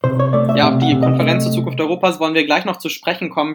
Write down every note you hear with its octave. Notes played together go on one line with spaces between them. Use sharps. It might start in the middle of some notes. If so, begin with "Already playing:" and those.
C3 C5
C#5
A3 D5
E5
C3 F5
F#5
C3
D#5
A3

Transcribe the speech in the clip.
Ja, auf die Konferenz zur Zukunft Europas wollen wir gleich noch zu sprechen kommen.